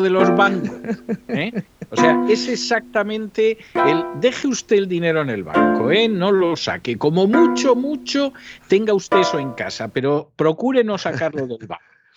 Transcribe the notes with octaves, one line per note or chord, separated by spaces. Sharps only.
B3 F4 A4 D5 G5
B3 F4 B4
F4 B4 E5 G5
A3 D4 F4 C5 F5
B3 F4 B4 F5
E4 B4 D5 F5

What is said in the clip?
de los bancos. ¿eh? O sea, es exactamente el, deje usted el dinero en el banco, ¿eh? no lo saque. Como mucho, mucho, tenga usted eso en casa, pero procure no sacarlo del banco.